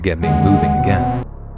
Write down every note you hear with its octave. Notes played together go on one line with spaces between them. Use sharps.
D#2 D3 G#3 F#5
B2 C4